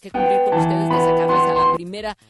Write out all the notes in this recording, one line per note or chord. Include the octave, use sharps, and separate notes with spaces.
B3 G5
E3 A5
B3 B5
B3 C6
C6